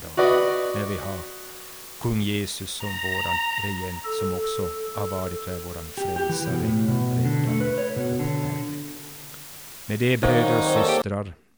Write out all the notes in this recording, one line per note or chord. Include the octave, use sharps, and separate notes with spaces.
F#4 B4 D5 D#5
A#5
A4
G4
G4
E3
B2
A2
B2
D3
A3
B4
C#5
B2
D3
D#3 D#4 C5 F5 D6
F#3 G3 C#5
C4 C#5
A#3 A4 A5
G4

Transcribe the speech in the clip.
dagen. När vi har kung Jesus som våran regent som också har varit och är våran frälsare, räddare och Herre. Med det bröder och systrar